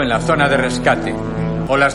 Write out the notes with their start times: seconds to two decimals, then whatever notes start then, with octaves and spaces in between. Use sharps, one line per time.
0.14 B2 E3
0.55 B3
0.96 A2 E4
1.37 E3